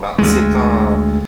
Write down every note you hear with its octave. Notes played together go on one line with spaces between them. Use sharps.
D2 G#3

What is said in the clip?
Ben, c'est un